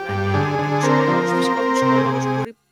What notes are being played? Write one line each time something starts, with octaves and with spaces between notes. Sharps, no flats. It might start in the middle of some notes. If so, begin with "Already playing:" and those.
Already playing: G4
G2
D3 G#4
D3
C4 A#4
F3
C4
C4
C5
C3 A#4
G#4
C3
G#4